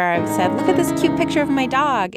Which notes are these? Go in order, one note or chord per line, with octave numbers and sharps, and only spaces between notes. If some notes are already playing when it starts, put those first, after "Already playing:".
A2 E3 G#3 D#4
D#4
A2 E3 G#3 C#4
D#4
C#4
E2 C#3 E3 G#3 D#4
E4
E2 C#3 E3 G#3 D#4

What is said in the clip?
I said, Look at this cute picture of my dog.